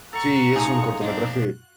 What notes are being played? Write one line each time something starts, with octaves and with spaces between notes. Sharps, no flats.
A4 F#5 A#5 C#6
F3 A3 D#4 G#4
C4 D4 D#4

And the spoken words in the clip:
Sí, es un cortometraje